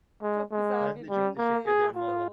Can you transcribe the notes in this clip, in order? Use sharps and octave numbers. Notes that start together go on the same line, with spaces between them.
G#3
G#3
G3
A#3
G#4
F4